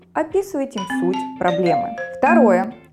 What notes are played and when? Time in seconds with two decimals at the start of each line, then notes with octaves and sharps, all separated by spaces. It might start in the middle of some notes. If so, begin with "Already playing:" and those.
0.78 B5
0.90 C4
1.14 A5
1.48 D5
1.66 F5
1.98 C5
2.26 A#3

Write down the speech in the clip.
описываете им суть проблемы. Второе.